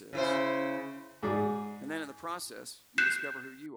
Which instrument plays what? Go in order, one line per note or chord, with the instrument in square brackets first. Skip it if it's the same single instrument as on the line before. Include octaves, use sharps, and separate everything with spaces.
[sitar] C#3 E4 C5
[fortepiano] G#2 G#4 D5
[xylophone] F#6 G6 C7 E7